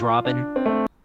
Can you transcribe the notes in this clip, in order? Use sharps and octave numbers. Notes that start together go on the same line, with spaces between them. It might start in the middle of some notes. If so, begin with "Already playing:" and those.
Already playing: F4
D4
C4
A3